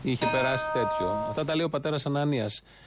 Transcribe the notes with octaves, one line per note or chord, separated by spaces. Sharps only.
D#4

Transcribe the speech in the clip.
Είχε περάσει τέτοιο. Αυτά τα λέει ο πατέρας Ανανίας.